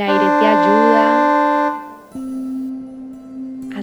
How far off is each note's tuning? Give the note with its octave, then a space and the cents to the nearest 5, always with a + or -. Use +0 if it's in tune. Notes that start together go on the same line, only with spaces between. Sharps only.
D4 +5 C5 -15